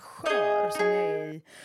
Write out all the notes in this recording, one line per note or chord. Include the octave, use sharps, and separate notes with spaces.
D#4 G#4 D#5
D#4 G#4